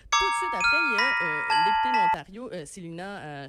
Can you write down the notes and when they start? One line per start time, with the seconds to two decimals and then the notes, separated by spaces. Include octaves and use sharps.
0.12 A#5 D6 E6 G#6 C#7
0.61 F6 D#7
0.98 B5 A#6 B6
1.50 A5 G#6 F#7
1.94 A5 B6